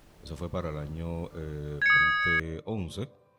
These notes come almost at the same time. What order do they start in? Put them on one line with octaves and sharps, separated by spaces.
G#6 C#7 D#6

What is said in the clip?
Eso fue para el año eh, 2011.